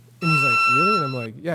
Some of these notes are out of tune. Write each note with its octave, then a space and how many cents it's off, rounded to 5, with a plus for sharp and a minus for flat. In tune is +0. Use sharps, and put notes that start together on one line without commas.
E6 +35